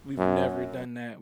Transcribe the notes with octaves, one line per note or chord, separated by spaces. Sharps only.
F#2